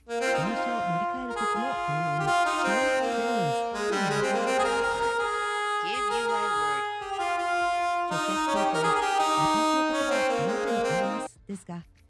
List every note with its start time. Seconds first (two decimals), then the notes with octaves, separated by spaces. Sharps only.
0.09 A#3
0.20 C4
0.26 F4
0.33 D#4
0.45 F4
1.30 A#4
1.36 G#4
1.55 F4
2.19 G4
2.27 F4
2.45 D#4
2.64 C4
3.01 A#3
3.73 G#3
3.91 G3
4.10 G#3
4.22 C4
4.33 A#3
4.46 C4
4.59 G#4
4.64 A#4
4.82 A#4
5.01 A#4
5.19 G#4
5.92 G#4
6.10 A#4
6.28 G#4
7.01 G4
7.12 G4
7.19 F4
7.38 F4
8.10 D#4
8.47 C#4
8.55 G4
8.74 A#4
8.84 G#4
8.95 G#4
9.01 G4
9.19 D#4
9.93 C#4
10.10 C4
10.29 A#3
10.47 G#3
10.66 A#3
10.84 C4
11.01 D#4